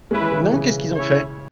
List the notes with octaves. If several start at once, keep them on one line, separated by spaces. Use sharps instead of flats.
G#3 C#4 E4 B4
E3
C#3
E3
C#3
C#4 E4 C#5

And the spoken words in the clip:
Non, qu'est-ce qu'ils ont fait?